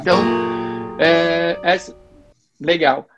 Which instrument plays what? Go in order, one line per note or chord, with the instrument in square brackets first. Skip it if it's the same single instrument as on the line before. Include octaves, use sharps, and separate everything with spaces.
[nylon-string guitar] A#2 A3 [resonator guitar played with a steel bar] F#3 G4 G#4
[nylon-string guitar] D5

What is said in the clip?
Então, é, essa, legal.